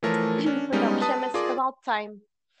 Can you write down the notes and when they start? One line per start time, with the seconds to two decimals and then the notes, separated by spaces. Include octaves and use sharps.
0.03 E3 F3 A3 A#4 C#5 A5
0.46 C#4 D4
0.72 G3 G#3 B3 C#4 D#4
1.01 B4 A5 D#6
1.34 F4 G#4 A#4 D5 D6